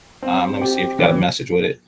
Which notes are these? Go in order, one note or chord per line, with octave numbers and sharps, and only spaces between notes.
C4
G4
E3